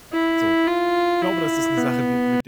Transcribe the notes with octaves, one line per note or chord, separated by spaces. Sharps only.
E4
F4
E4
B3